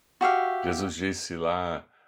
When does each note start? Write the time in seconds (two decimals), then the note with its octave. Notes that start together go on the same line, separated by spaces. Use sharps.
0.21 F#4 G4 E5 F5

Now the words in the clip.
Jesus disse lá